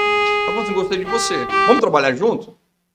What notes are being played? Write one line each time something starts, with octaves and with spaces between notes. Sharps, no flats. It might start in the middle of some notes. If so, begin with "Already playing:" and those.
Already playing: G#4
G4
G4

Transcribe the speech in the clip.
Ela falou assim: gostei de você. Vamos trabalhar junto?